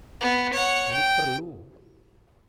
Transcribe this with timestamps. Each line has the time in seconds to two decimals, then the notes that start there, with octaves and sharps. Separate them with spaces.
0.21 B3
0.53 C#5 F#5
0.91 G5